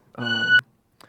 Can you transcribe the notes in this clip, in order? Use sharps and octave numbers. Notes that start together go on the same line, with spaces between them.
F#6